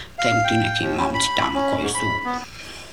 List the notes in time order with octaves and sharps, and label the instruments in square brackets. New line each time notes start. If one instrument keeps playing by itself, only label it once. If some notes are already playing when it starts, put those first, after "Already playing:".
[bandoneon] F5
G5
D#2
C#4
B5
C#4
G#2
B5
B3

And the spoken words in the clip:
te ti neki momci tamo koji su